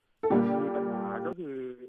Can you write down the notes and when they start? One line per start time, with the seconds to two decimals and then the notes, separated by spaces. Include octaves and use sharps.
0.23 A4
0.30 A#2 G3 A#3 G4